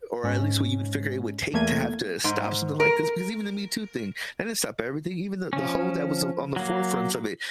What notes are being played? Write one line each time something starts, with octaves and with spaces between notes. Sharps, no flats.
G#2 C#4
E2 A3 A#3 G#6 D#7
G#2
A#4
F3 C#4
F#3 A#3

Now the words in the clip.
or at least what you would figure it would take to have to stop something like this? Because even the Me Too thing, that didn't stop everything. Even the, the whole that was on the forefront of it